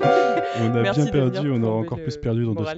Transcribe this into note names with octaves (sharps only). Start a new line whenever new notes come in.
G4 B4 C#5 F5 F#5